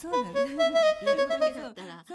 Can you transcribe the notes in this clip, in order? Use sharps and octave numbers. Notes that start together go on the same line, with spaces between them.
B4
C#5
E5
E5
D#5
C#5
C#5
E5
D#5